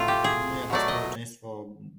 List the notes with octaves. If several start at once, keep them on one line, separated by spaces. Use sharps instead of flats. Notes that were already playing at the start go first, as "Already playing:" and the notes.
Already playing: A2 F#3 A3 F4
G4
G#4
B2 F#3 A3 D5
D#5